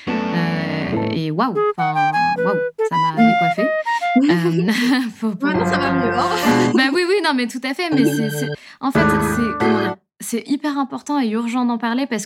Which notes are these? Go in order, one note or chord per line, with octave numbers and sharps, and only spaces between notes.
F#2 A3 B3 C#4 D4 A5
A2 A3 B4 A5
G#4
F#5
G5
G#5
B4
A4
B5
F5
D#5
A#5
F5
G1 F3
B2 G#3 D4
D3 G6
D#2 G#2 A3 D4 E4 G#4
A2 F#4 G#4 A4 G6 B6 C7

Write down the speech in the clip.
Et waouh, enfin waouh, ça m'a mmh. décoiffé. Euh, Maintenant, ça va mieux. Hein bah oui, oui, non, mais tout à fait. Mais c'est, en fait, c'est comment dire c'est hyper important et urgent d'en parler parce